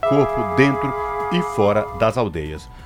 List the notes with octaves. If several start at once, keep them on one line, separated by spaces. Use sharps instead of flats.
G#4 E5 F5 B5 D6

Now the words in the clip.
corpo, dentro e fora das aldeias.